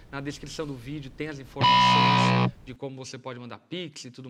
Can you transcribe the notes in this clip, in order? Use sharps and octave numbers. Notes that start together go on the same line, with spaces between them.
B1 B5